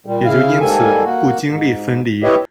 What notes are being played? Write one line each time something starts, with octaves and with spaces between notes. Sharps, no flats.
A#2 G3
C#3 E4 F5
G#2 G3 A#3 A4 G#5
A#3 F#4
G#2
E4 G4 B4 C#5 D#5 E5